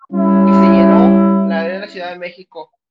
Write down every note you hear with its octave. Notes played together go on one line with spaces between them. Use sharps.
G3 C#4 E4